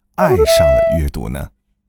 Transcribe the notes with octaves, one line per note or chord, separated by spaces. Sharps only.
D#5
F#4
A4
E5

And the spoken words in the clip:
爱上了阅读呢。